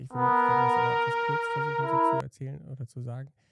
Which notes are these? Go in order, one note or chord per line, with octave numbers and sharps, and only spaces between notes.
B3 A#4
E4 A#4